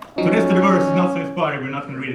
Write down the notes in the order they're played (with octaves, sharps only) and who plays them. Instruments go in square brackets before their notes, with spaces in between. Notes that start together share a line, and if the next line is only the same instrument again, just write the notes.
[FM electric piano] F3 F#3 D#4 [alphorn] C#4